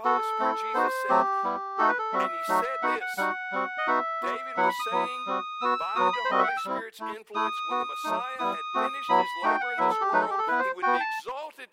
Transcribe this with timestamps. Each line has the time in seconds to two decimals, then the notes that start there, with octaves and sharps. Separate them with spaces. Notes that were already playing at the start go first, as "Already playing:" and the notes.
0.04 B3 F#4 A4
0.39 A3 C4 E4
0.74 B3 D#4 F#4 C5
1.09 F#3 A3 C4 G4
1.44 G3 B3 E4
1.78 A3 D#4 F#4 A4
1.88 B4
1.98 A4
2.13 G3 C4 F#4 E5
2.48 F#3 A3 D#4 F#4
2.82 B3 D#4 F#4 F#5
3.01 F#5
3.17 G3 D#4 F#4 F#5
3.52 G3 C4 F#4
3.78 D#5
3.87 B3 D#4 F#4 E5
4.22 B3 F#4
4.57 F#3 B3 E4 F#5
4.69 B5
4.80 D#6
4.92 F#3 B3 E4
5.27 G3 C4 F#4
5.61 B3 F#4 E6
5.96 F#3 B3 F#4 D#6
6.13 B5
6.25 C5
6.31 G3 C4 F#4 D#5
6.39 E5
6.44 F#5
6.48 G5
6.57 E6
6.65 G3 C4 E4
7.00 A3 E4
7.35 A3 E4 D#6
7.70 B3 F#4
8.04 F#3 A3 D#4
8.39 G3 B3 E4 D#6
8.74 A3 C4 F#4
9.09 F#3 B3 E4 B5
9.43 A3 D#4 F#4 G5
9.61 F#5
9.78 F#3 B3 E4 E5
9.91 A4
10.01 G4
10.13 F#3 A3 D#4 B4
10.22 A4
10.31 G4
10.38 A4
10.47 B3 E4 B4
10.59 C5
10.83 B3 F#4 G5
11.00 A5